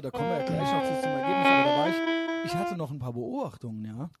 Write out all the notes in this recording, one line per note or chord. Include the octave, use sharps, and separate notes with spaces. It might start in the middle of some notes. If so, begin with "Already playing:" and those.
B3
A#3
C4
C#4
C4
C4
C#4
C#4
D4
E4
E4
E4
F4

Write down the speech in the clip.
Da kommen wir ja gleich noch zu, zum Ergebnis. Aber da war ich, ich hatte noch ein paar Beobachtungen, ja.